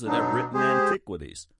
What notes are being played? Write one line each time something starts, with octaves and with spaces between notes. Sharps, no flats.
B2 D3 F#3 D4 D#4
G#3 G4 G#4 C5